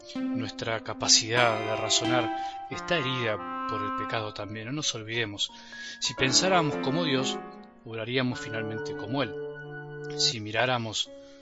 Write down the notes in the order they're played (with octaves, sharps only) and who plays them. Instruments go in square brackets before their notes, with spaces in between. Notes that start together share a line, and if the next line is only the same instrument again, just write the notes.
[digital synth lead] C4
[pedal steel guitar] E4 F4 G4 [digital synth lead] D#6
[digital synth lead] E4 [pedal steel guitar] G5
[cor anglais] F3
C4
[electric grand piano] G#6
B5
D2 D4 E4 C#5 F6
A4 B5
F3 C4 D5 F5
G#3 F#4
[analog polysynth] D3 F#6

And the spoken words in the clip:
Nuestra capacidad de razonar está herida por el pecado también, no nos olvidemos. Si pensáramos como Dios, obraríamos finalmente como Él. Si miráramos